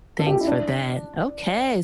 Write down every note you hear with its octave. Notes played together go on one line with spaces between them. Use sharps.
A4
G4
F4
E4
D4